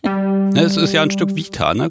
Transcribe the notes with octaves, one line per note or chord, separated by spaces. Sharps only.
G3